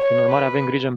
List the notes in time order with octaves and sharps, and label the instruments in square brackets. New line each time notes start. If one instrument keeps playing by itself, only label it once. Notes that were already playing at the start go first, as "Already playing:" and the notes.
Already playing: [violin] C#5
B4